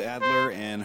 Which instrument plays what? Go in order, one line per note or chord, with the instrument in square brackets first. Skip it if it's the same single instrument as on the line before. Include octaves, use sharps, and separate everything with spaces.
[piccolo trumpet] C5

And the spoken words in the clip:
Adler and